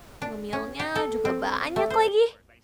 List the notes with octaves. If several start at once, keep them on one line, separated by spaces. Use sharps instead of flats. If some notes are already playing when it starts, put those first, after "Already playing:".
D4
C#4
G4
A4
C4
A3
C5